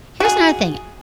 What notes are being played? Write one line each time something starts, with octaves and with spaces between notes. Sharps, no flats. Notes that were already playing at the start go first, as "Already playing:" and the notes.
F#4 G#4